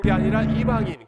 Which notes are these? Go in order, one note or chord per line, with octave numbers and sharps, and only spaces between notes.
F1 D#2 A3 D4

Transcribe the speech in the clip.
게 아니라 이방인,